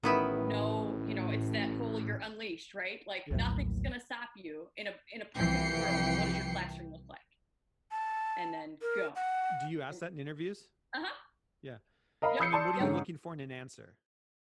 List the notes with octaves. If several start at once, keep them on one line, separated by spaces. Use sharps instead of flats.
A1 A2 D#3 B3 E4
A#1 D#2 A2 F#3
C2 E3 F3 G5 C7 C#7
A5
A#4
F#5
A#4 D#5 F5 B5
B5 D#6 E6 G6 C7 C#7
D5 A5 C6
G#2 D3 C#4